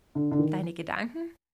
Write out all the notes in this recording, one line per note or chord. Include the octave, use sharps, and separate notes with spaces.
D3
D3
D#3